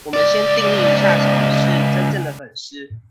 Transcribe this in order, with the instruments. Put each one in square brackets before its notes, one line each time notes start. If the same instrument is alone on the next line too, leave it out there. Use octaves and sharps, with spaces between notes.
[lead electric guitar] C#2 D5